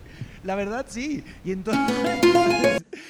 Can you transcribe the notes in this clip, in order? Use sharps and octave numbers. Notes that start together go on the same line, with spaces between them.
C#4
B3
F5
F4
F5
G#5
C#5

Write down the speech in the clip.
La verdad sí. Y entonces,